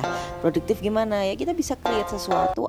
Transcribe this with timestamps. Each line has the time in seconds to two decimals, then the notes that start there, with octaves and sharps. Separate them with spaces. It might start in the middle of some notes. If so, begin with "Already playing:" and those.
0.04 F3
1.85 F3
2.31 F#3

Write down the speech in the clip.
ya. Produktif gimana ya? Kita bisa create sesuatu